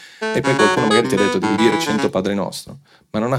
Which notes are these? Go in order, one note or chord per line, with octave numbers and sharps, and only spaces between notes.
A3
C#3
F#3
D3
G#4
C3
B3
A2
E3
E3
D3
C#3